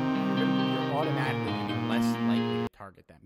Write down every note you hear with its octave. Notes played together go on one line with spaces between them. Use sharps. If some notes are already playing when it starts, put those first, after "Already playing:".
Already playing: C3 D#3 C4
G3
C4
G4
A#4
C#3 D#4
A#2 A#4
G#2 D#4
A#2 D#4
A#3
A#3
G#4